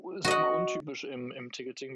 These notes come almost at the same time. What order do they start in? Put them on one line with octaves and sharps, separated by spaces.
F#4 D#5 F#5